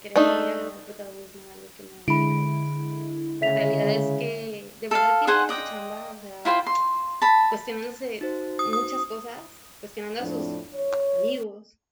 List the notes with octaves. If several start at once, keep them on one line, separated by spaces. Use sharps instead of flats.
A3 D4 D#4
D3 G#3 E4 B5 D7
C#3 E5 B6 F7
A4 F5
G#4 C5 F#5 G#5
D5 D#5 F#5 G5
E4 F4 C5 G5
C6
A5 B5
D#4 F#4 C5
D#6
D#6
F2 A2 F3 C4 D4
C#5